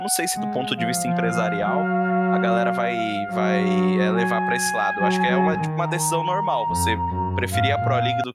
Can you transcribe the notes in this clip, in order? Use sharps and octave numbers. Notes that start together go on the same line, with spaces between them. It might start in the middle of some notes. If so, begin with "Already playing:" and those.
Already playing: F#5
G#3
F3 F5
F3
F3
F#3
F#3
G#5
F#3
F#3
D#3
A#5
G#5
A#5
F2
F#2
G#2 F5
A#2